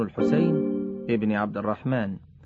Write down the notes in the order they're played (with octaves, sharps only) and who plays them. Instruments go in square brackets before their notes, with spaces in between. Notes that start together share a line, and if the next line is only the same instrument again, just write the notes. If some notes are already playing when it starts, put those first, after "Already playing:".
[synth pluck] G3 A#3 D4 G4 C5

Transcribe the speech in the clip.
الحسين ابن عبد الرحمن